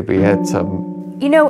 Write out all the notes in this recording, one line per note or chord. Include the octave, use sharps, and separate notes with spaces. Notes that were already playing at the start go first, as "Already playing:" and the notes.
F3 F#3 D4